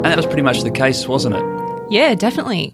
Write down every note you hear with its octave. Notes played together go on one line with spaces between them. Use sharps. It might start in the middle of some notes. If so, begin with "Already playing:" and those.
Already playing: E2 C3 F3 G#3 C4
C5
E2 C3 F3 G#3 C4
D3 F#3 B3 A#4
B4
A#4